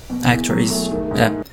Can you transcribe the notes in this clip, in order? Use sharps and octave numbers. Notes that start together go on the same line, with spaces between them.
B2
E2
F#3
A3
D#3
G#2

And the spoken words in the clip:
Actor, isso. É.